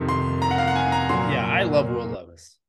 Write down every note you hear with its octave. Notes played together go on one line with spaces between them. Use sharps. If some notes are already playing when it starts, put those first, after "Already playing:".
Already playing: F2 C3 D#3
C6
A#5
F#5
F5
F#5
G#5
A#5
A#2 F#3 A#3 C6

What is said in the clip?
yeah, I love Will Levis.